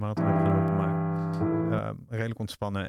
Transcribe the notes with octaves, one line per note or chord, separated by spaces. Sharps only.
G2 E3 E4
G4
E4
A2 E3 E4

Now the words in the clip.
marathon hebt gelopen. Maar ehm, redelijk ontspannen.